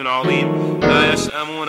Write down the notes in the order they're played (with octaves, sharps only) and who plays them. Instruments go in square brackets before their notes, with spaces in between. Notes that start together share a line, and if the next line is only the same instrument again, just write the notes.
[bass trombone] D#3 [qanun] F3 F#3 A3
[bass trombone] F1 [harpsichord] D3 D#3 [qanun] G#3 B3 G#4